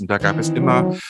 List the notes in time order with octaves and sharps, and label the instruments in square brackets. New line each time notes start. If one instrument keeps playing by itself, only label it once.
[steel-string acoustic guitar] D#3 E3 C4
[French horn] F#3